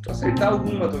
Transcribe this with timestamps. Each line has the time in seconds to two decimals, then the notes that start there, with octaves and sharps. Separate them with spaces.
0.23 A#2 C4 A5